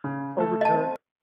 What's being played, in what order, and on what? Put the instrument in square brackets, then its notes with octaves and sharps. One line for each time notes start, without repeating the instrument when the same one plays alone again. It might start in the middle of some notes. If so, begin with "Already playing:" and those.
[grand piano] C#3
A3 A4
[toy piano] D#5 A5
[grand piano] C4